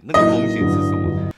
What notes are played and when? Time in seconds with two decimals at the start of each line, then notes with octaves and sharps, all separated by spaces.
0.14 A1 A2 F#3 A#3 D#4 D#5
0.60 A1 G2 D3 F#3
1.04 G1 G2 F#3